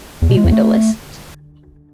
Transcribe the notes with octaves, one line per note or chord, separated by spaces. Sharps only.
E2
B2
G#3
E2
A3